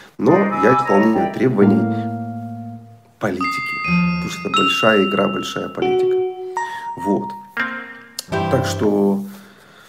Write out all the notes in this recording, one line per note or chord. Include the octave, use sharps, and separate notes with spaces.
D4 D#4 C5 D5
G#5 B5 D6 E6
C#5 D#5 A#5
D5 E5 G5
A2 A#3 F5
D#6 C7
D#2 F3 D#7
E6 F7
F#4
A#5
A#3 C4
G2 E3 E4 G4 C5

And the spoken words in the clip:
но я исполняю требований политики. Потому что это большая игра, большая политика. Вот. Так что